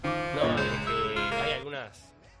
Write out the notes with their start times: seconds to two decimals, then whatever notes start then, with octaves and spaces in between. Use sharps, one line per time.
0.04 D#3 F3 D6
0.41 G1 A#2 C#5
0.57 C#2 C5
0.87 E5
1.16 F4
1.31 A#3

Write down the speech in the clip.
No, es que hay algunas